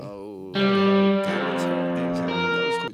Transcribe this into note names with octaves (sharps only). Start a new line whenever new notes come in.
G3
F2
A#4